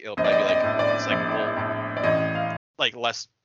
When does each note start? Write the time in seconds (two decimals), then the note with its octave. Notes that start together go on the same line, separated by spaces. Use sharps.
0.17 A#1 D#5
0.24 D5
0.32 D#5
0.48 D#5
0.64 A2
0.79 D5
1.10 A#1
1.57 A2
1.97 D5
2.03 A1 D#5
2.35 F5